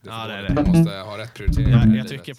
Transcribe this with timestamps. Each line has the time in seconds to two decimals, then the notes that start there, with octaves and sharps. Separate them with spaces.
0.49 C#3
0.56 D3
0.65 F3
0.73 E3
1.48 D3
1.56 C#3
1.65 C3
1.73 A#2
1.82 A2